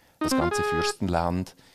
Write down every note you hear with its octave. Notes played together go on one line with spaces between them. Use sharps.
D#4
C4
F4
G#4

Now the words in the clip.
das ganze Fürstenland